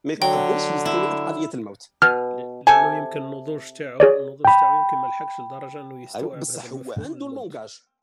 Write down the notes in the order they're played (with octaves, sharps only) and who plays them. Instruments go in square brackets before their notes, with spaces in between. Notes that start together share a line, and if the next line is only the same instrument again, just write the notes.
[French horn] D3 [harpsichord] F#3 [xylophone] G5
[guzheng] E4
[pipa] B2 [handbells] F6
[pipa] C3 A4 G#5
[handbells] G#4 C#5 D5
[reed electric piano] G5 B5